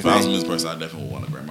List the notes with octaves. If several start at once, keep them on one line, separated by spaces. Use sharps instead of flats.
B3 E4 B4